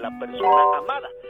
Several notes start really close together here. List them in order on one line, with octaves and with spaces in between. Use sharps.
G4 F#5 A#5 D5 C6